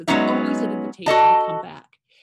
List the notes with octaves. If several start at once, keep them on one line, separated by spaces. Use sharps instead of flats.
F#3 G#3 B3 C#4 D#4 E5
F#4 A4 D#5 A5